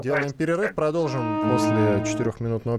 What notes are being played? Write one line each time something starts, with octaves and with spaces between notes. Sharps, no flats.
D#4
A2 A3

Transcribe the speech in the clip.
делаем перерыв, продолжим после четырехминутного